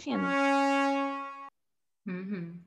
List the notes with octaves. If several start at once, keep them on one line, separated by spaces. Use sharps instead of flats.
C#4